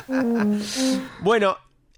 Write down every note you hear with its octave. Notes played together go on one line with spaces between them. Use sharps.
C4
A#3
G#3
C4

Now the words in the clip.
bueno.